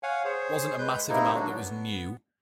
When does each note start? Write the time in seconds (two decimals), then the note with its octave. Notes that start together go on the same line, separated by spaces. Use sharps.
0.03 C#5 F5 F#5 G#5
0.24 G#4 C5 C#5
0.78 G#3 B4 G6
1.09 G#2 C3 A#3 D#4 E4
1.35 D3 F#3 D4 F#4
1.50 B3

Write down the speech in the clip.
wasn't a massive amount that was new